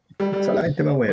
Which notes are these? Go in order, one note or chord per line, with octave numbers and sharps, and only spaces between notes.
G3
G3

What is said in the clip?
Solamente para huear.